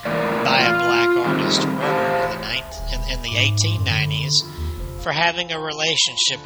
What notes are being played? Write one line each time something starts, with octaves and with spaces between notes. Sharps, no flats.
A2 E3 A#3 D5
F4
D#3 G3 A3 C4
G4 C5 F5 A5
D#1
G#2
F#2
D3
D#2
F1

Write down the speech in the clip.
by a black artist murdered in the, in, in the 1890s for having a relationship